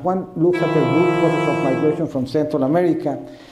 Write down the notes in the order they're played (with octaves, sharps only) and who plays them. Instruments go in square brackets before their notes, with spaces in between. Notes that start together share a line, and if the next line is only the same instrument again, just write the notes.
[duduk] D#3 [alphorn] F3 [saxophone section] E4